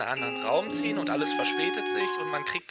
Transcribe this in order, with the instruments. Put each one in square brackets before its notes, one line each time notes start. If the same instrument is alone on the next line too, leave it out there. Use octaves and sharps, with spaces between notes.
[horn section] C4 G#4 [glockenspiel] D7 E7 F7
[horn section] E3 F3 C#4 [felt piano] D4
[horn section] F#4 [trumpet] G#5
[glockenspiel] C6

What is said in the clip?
einen anderen Raum ziehen und alles verspätet sich und man kriegt